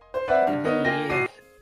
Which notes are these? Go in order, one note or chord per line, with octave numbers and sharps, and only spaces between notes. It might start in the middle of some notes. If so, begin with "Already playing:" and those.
C5
C4 B4 D5 E5 F#5
G2 G3
B3 D#4 A#4 C#5 D#5
A#3 F4 G5 G#5 A#6
A1 F#4 D6 C7 D#7